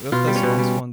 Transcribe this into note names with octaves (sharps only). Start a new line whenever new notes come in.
B2 F4
G3
C#4
B2
G3